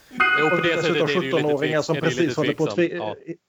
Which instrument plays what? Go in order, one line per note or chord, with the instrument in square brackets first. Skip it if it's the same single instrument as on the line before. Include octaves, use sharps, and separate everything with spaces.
[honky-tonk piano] D#6 F#6 C7 D#7